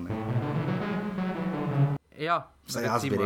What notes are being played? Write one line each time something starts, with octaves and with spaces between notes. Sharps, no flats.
A2
B2
D3
E3
F#3
G#3
F#3
E3
D3
C#3